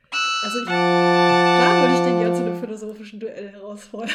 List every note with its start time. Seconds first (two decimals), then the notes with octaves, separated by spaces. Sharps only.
0.10 E6 F#6
0.68 F3 F#5 A5 D6